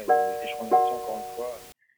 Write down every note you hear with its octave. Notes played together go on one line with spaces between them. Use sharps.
F#4 A#4 D5 F#5
F#4 A#4 D5 F#5